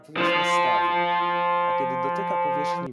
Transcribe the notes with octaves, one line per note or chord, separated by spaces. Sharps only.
F3 C5